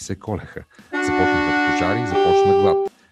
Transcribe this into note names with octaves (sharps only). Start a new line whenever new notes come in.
D4 F#4
G4